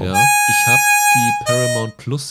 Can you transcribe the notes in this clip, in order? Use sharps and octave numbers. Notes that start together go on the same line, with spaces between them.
G#5
D#5